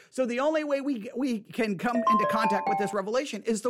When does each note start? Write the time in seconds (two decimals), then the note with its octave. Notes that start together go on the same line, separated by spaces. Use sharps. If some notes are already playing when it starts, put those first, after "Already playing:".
1.95 E5
2.07 C6
2.24 D5
2.44 A5
2.67 G5